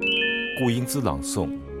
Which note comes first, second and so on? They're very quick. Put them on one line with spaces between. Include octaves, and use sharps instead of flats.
E7 F#7 G7 D#7 A6